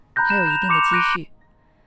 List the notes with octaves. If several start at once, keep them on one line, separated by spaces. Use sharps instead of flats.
A#5 B5 F#6 G6 A#6
E7
G6 F7
C6 D6 C#7 E7 F7
F#6 A#6 D7 D#7